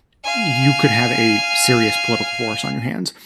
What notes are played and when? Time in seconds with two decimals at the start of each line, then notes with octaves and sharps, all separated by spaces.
0.24 F5 G#5